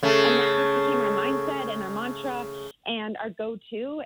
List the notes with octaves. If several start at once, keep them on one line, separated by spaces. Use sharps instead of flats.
C#3 A3